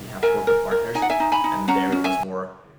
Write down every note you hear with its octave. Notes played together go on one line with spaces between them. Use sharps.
A#4 E5 G#5
A#4
A#4
D#4 G#5
F#5
E5 G#5
D#4
G#5 B5
D#4
C#4 F#5 A#5
C#4
E5 G#5